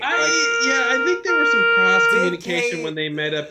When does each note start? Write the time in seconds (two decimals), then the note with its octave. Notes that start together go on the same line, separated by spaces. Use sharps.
0.13 A#4
1.29 A#4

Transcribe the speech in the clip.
I like, yeah, I think there was some cross communication Kate- when they met up